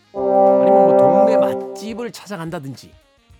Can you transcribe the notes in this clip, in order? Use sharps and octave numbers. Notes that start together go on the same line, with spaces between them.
C3 G3